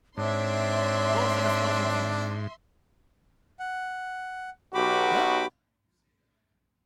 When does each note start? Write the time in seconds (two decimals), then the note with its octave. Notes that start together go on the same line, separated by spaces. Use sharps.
0.17 G#2 C4 D4 C#5 E5 C6
3.59 F#5
4.74 B1 F#4 G4 B5 D6